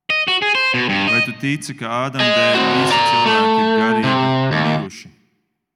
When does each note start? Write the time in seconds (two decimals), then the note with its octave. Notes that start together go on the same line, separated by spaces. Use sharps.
0.10 D#5
0.28 F#4
0.42 G#4
0.55 C5
0.74 B2
0.89 G2
1.07 D#5
2.20 D#5 G#5
2.54 C4 F#4
2.90 D5 A#5
3.26 A3
4.04 C3
4.52 D#2